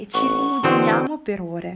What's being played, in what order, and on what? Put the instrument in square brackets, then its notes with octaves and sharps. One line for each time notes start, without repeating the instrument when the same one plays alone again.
[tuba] A1 [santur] F#5 [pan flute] C#6
[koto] D3 C4 [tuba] E3 [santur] F#4 C5 D#5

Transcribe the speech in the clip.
e ci rimuginiamo per ore.